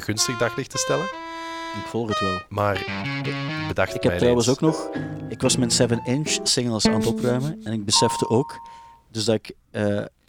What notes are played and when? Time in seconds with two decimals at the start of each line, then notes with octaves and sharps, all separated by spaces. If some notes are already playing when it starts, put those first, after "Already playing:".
0.18 F4
0.74 C5
1.12 E4
2.10 D#5
2.76 G4
2.88 G2
3.04 C#3
3.25 C#3
3.49 D#3
3.87 F#4 C#5 E5
4.66 D#4 E4 G4 A#4 B4 C#5
4.95 G#1 D2 D#3 C4 G#6
5.45 E2 A#2 F3 E7
5.94 A5
6.26 F#3 G#3 E4 G4
6.85 A3
7.93 A#5 C6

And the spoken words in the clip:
gunstig daglicht te stellen. Ik volg het wel. Maar Ik- ik bedacht Ik mij heb trouwens ook nog... Ik was mijn 7-inch singles aan het opruimen en ik besefte ook dus dat ik eh,